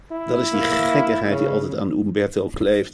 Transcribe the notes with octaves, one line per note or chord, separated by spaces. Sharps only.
E4
A#3
C#3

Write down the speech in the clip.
Dat is die gekkigheid die altijd aan Umberto kleeft.